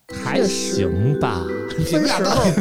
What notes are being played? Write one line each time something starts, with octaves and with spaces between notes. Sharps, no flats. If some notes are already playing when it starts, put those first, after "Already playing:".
G3 C4 E4 B4
A4
G4
A4
G4
A4
G4
F#4
G4
B3 E4 B4
C5
D5
E5
D5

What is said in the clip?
还行吧， 你们俩都